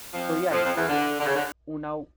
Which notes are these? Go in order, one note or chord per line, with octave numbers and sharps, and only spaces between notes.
F2 F3
F2 F3
F2 F3
E2 E3
D3
D3
C#3
D3